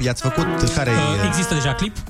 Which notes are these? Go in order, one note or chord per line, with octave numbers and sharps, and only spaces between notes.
E4
D#4
F#3 C#4
E3 B3
C#4
G#3
A#3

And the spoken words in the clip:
I-ați făcut? care Uh, există deja clip.